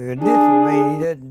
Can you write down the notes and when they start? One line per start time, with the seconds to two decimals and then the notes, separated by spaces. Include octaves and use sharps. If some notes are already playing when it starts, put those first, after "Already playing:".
0.20 D4 G#4